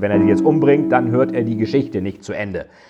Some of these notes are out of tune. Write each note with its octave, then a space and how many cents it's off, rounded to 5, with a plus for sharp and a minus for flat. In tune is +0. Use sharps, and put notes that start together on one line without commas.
F#3 +30 C#4 +0 E4 -25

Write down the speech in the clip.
wenn er die jetzt umbringt, dann hört er die Geschichte nicht zu Ende.